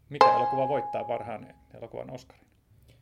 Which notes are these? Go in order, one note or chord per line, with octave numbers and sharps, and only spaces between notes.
C5 G#5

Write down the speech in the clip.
mikä elokuva voittaa parhaan elokuvan Oscarin?